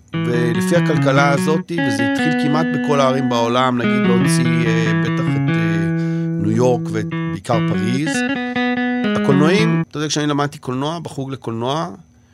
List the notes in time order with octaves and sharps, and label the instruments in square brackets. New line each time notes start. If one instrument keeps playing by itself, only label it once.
[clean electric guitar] E3
E3
F#3
E3
C#3
E3
F#3
C#4
C#4
B3
G#3
F#3
C#3
E3
E3
E3
E3
E3
C#3
E3
E3
E3
F#3
C#4
B3
C#4
B3
B3
B3
G#3
F#3
E3